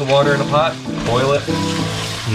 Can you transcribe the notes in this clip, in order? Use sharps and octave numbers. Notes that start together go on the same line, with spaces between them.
E3 A3 D4
C3
E3 A3 D4
A1
G2 E3 B3
A1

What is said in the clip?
of water in a pot, boil it, and